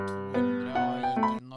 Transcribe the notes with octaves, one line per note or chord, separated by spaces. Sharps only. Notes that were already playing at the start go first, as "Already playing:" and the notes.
Already playing: G2
B3
B2 F#5
G5
A3
B5